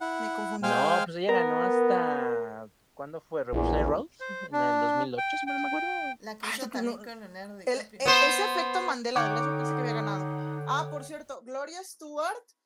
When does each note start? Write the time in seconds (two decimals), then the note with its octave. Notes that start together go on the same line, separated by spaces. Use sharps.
0.01 E4 F#5
0.63 G#3 C5 F5 G5 G#5 F6
1.29 B3 A#4
3.53 A#1 E2
4.21 C5
4.53 D4
5.18 G5
5.47 G5
8.05 B3 C5
9.16 D3 D#4 C#5 F#5 G5 D6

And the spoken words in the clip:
Me confundí. No, pues ella ganó hasta. ¿Cuándo fue? Revolutionary Road, en el 2008, si no me acuerdo. La que hizo pues también no. con Leonardo El- DiCaprio, e- ¿no? ese efecto Mandela, de veras yo pensé que había ganado. Ah, por cierto, Gloria Stewart